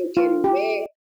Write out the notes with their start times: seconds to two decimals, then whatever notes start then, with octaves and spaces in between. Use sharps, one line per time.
0.17 F4
0.44 G4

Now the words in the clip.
Eu quero ver